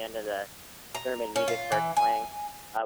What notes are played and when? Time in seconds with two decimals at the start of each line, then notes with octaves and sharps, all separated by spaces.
0.95 A#5
1.36 C#4
1.48 F4
1.72 E3
1.97 G#5